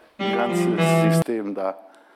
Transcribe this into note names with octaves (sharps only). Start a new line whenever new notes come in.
G3
F3
E3